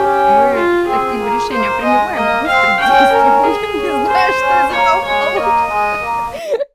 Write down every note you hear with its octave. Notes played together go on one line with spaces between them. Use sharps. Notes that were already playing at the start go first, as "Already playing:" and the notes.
Already playing: C#4 G4
F4
C4 G#4
A#3
A#3 C5
G#3 D#5
A#3 D#5
C4 F5
C#4 G5
A#4
G#4
C#4
C5
C#4
A#3 C#5
G#3 C#5
A#3 D#5
G#3
A#3